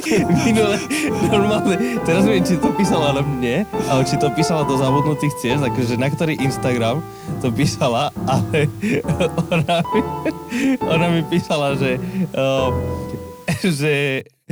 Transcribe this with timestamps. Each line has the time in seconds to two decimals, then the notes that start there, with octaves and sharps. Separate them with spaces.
0.19 G1 F2 C3 E3 G3 F4
0.57 F4
0.63 G4
1.08 G1 F2 C3 E3 G3 A3 A4
1.30 F4
1.52 F4
1.74 G4
1.96 D2 C3 E3 B3 B4
2.18 C4 C5
2.41 D4 D5
2.62 A4 A5
2.75 A5
2.84 D2 C3 E3 G4 G5
3.73 C2 C3 F3 A4 A5
3.95 F4 F5
4.17 F4 F5
4.39 A4 A5
4.61 C2 C3 F3 B5
4.75 A5
4.87 B4 B5
5.50 A1 A2 G3 A4 A5
6.38 A1 A2 G3 G4 G5
7.27 A1 G2 F3
8.16 A1 G2 F3
9.04 E2 D3 F3
9.84 B5
9.92 E2 D3 F3 A4 A5
10.81 B1 B2 G3 A4 A5
11.69 B1 B2 G3
12.58 F1 E2 B2 G3 B4 B5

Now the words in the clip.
minule, normálne, teraz neviem, či to písala len mne, ale či to písala do zabudnutých ciest, akože na ktorý Instagram to písala, ale ona mi, ona mi písala, že, um, že